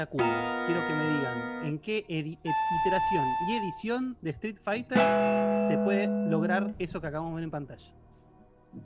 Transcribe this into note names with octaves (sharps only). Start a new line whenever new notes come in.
B3 F4 A#4 D#5 F5 G5 A#5
A5
G#3 B4 E5 G#5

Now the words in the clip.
Akuma. Quiero que me digan en qué iteración y edición de Street Fighter se puede lograr eso que acabamos de ver en pantalla.